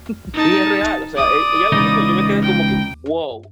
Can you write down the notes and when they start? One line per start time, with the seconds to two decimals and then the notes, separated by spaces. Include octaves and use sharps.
0.34 D#4 A5
1.16 D5 D#6
1.72 C#2 E3 D#4
2.43 G5